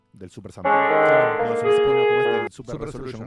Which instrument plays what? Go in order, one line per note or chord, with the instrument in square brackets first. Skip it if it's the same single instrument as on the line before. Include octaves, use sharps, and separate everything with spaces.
[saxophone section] D3 G#3 [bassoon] C#4
[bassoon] D#3
A#3
[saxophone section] G#4
[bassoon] A#2